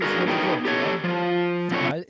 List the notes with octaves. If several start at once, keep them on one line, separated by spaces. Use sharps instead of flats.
G2 F#4 G#4 A#4
A3 B3 D#4 G#4 C#5 G5
G4 A4 C#5
F3
F2 B2 D3 D4 C#5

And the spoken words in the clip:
es heute wird, ja. Weil